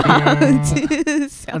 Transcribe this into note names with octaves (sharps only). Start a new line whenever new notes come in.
D3